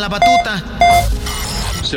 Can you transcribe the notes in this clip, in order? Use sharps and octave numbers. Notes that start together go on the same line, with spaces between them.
F5
F5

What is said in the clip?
la batuta se